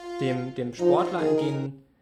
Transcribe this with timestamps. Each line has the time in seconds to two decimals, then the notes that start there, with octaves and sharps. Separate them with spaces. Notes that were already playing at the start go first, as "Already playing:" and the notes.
Already playing: F4
0.79 F3 D#4
0.99 F4
1.18 D#3 G#4
1.38 A#4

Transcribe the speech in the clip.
dem, dem Sportler entgehen